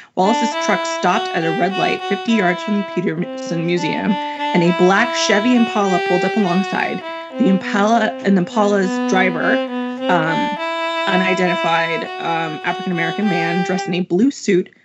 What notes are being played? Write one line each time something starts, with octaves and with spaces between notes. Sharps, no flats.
D4
E4
F#4
G4
F#4
F#4
E4
C4
D4
D4
D4
E4
E4
F#4
G4
F#4
E4
C4
B3
C4
B3
B3
C4
B3
C4
D4
E4
E4
F#4
F#4
F#4
G4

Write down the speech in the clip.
Wallace's truck stopped at a red light 50 yards from the Petersen Museum, and a black Chevy Impala pulled up alongside. The Impala and Impala's driver, um, unidentified um, African American man dressed in a blue suit